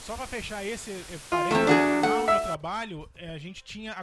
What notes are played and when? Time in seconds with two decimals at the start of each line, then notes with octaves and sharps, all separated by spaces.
1.32 F4
1.51 E2 A3 C4
1.67 D4 F#4 G#4
2.03 A3 F#5
2.28 E5 E6